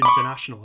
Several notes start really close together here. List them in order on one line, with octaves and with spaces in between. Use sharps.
D6 B5 C#6